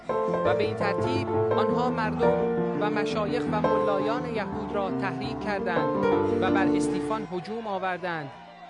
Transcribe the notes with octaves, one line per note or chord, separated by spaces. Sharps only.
A3 A4 C5
F3
C5
A2 A#4 D5
A2
F3 A4 C5
A2
F4 A4
A2
F4 A4
A2
A#3 A4 C5
E2
E2
E2
F3 A#4 D5
A#3
F3
D3
A3
E2
D3
E2
D3 A4 C5
D3
D3
E2
G3
D2
A#3
C3
C3
D2
G3
A#3
D3 A4 C5
G3
A#4
G2 F4 A4
A#3
A#3 D4 F4
D3
D3
D3